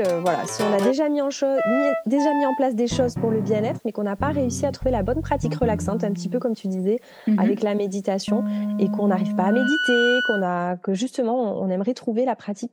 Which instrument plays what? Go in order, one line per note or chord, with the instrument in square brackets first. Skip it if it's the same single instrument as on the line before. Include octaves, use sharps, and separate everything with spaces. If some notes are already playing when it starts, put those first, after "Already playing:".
[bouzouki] C4 C#4
A#3 F4
A2 C3
E3 G3 F#4 A4
G3 D#5 F#5 G#5
[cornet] E5
A5
[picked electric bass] F1 G#2 E3 B3
A#2 D3 F#3 C4
[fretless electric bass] F#2 C3
F#1
D#3 D4
F2 E3 F3 D4
F3
[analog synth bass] G#3
[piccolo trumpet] F#6